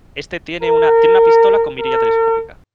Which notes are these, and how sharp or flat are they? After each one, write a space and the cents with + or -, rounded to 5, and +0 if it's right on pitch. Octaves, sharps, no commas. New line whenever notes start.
A#4 -25
A#4 -45